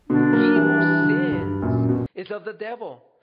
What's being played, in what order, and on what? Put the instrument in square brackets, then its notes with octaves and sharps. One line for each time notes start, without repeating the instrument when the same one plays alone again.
[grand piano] B2 D3 [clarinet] D4
[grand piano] F#3 A#3
E3 G3
E3 G3
D3 F#3
G2
F#2 A#2
B2